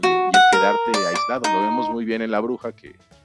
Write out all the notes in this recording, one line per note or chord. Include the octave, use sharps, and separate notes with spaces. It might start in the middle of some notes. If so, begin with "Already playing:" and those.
F#4
F#5
A#4
D5
D6
D#4